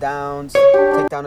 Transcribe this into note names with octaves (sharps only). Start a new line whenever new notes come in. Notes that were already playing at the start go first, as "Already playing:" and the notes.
C#5
D4 G4
D4 D5